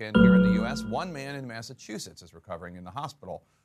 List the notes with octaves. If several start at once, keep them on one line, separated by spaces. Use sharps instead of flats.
A1 F#3 A3 B4 F6